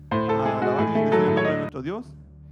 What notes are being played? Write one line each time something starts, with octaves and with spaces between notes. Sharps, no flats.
A2 C5
A2 A4
G#3 G#4
G#3 F#4
A2 G#4
A3
F#3 A4
A2
C#5
D#5